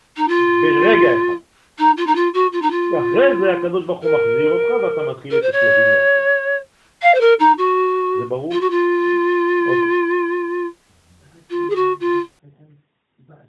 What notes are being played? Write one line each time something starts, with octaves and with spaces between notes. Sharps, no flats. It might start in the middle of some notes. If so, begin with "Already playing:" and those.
D#4
F4
D#4
F4
D#4
F4
F#4
F4
D#4
F4
A#4
A#4
C5
C#5
F5
C5
A#4
D#4
F#4
F4
F#4
F4
F4
G#4
F#4
F4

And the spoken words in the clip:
ברגע אחד. ואחרי זה הקדוש ברוך הוא מחזיר אותך ואתה מתחיל את השלבים לאט לאט. זה ברור? אוקיי, אה, קטן.